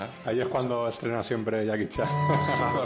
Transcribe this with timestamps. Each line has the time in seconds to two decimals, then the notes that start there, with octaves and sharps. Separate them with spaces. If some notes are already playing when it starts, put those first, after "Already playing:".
1.96 F#2 D3 B5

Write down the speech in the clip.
¿eh? Ahí es cuando estrena siempre Jackie Chan la